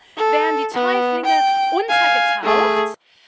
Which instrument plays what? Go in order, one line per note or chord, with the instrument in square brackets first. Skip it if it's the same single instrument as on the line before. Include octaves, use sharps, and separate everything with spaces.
[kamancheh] A4
B3
G5
F5 G#5
A3 G#4